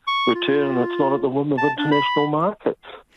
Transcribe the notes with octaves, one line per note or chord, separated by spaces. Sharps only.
C#6
F4
A5
D4
B5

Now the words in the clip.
return and it's not at the whim of international markets.